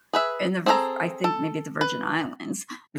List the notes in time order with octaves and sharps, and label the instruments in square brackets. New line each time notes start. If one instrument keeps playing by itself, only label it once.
[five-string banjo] G#4 B4 E5
C4 G#4 A4 B4 A#5
A4
B4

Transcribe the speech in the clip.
and the I think maybe the Virgin Islands.